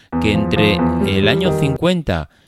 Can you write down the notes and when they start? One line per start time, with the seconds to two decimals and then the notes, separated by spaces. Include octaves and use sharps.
0.13 E2
0.34 F3
0.56 F3
0.79 E2
1.01 G3
1.23 G3
1.45 D#3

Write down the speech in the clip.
que entre el año 50